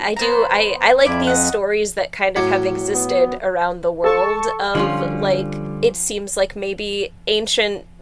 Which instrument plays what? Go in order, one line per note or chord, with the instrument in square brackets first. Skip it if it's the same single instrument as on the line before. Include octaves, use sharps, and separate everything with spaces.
[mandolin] B3 C5 A#5
[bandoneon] F2 [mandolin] E4 D5
[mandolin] D#5 F#5
[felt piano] A2 F#4 C#7 [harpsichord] F#3 C#4 D6
[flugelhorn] B3
[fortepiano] A4 [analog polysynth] A5 C#6
[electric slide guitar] D3 [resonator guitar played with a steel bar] F3 C#4 F4 [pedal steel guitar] G3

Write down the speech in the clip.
I do I I like these stories that kind of have existed around the world of like it seems like maybe ancient